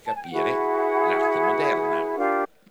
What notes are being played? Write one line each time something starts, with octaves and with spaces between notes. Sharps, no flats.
A5
G#5
G5
E4 F#4 G#4 B4 F#5
D4 F4 G4 A#4 F5